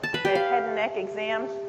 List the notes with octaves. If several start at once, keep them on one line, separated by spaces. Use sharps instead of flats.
A5
B4
G4
F5